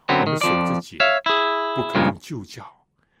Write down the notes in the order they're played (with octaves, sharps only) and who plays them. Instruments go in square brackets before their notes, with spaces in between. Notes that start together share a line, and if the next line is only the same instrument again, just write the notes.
[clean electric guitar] F#2 D3 F#3 B3 C4
D#3
F2 F3 D5
C#5 E5 F5
E4 G#4
G2 A#2 C#3 F3 G#3